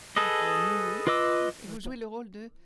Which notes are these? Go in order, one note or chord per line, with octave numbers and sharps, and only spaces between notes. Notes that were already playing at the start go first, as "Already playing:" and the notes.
G#4 A4 B4 D#5
F4 B4 D#5 D6 E6